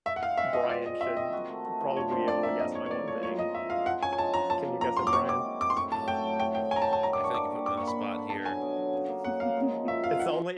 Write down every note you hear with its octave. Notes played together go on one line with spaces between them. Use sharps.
G#3 E5
F#5
G#3 F5
C4 E5
F4 D#5
G#3 D5
G#3 D#5
C4 E5
D#3 D#5
F#4
A3
A3
F3
D4 C#5
C3 C5
A#3 D5
A#3 E5
A2 D#5
A2 C#5
C#5
A#3 D5
F3 C#5
G#3 C#5
F4 D#5
F4 E5
G#3 F5
F3 F#5
C#4 G#5
G#5
G#3 A5
F3 A#5
A#3 A5
A#3
A#3 A#5
F#3 C6
D6
C4 C#6
G#3 D6
E4
C4 D6
C6
A2 C#6
F#3 A5
A3 G5
F#3
A3 G5
D#3 G5
F#3 G#5 A#5
A5
D#3
A5
G3 A#5
D6
D4
C#6
A#3 D6
G3
A#3 D6
C#6
A#3
B5
D3
D3
B2 A5
F#3 G#5
B2
F#3
C#3
A#3
C#3 F#5
A#3 F5
G#3
F3
F3 E5
G#3 F5
F4 F#5